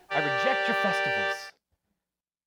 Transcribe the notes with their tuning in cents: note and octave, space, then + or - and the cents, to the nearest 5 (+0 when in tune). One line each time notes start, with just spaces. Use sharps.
G4 +0 A#4 -10 D5 +0